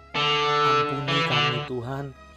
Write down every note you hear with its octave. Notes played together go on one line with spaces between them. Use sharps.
D3
E3
D3